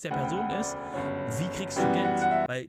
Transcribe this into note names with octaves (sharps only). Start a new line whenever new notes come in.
E1 D2 C#3 F#5
G5
F#5
D5
G1 F#2 C#3 C#5
F#2 E3 G3 B3 G5
F#5
F#5
E5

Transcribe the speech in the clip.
der Person ist, wie kriegst du Geld? Weil